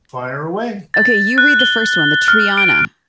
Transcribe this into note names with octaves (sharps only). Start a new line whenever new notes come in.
A6
F#6
G7
F6
D7